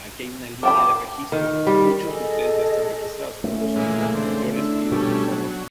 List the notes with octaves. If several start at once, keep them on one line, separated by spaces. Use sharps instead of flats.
F3 G5 B5 D6
D#3
G3
G#4 A4 D#5
A3 C#4
A#2 C#3 E3 G#3
D3 C4
D4 E4
B2 G3 A3 C#4
F#3